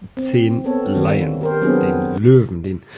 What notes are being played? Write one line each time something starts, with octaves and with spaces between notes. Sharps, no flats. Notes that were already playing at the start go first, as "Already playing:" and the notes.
C4
B3 C4 A4 C#5
D#3 G3 A#3
G4 A#4 C5
F#3 B3 C4 D4 G#4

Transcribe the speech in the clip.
10 Lion, den Löwen, den,